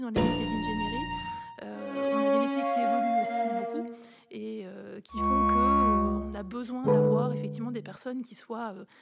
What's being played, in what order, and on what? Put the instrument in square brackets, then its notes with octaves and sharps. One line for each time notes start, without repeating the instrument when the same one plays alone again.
[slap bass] D#1 F2 D4 [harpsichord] A#1 B4 [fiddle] A#5
[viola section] C#4
[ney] F5
[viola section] A#3
[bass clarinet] C#2 [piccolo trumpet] C#6
[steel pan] D3 G#3 A4 B4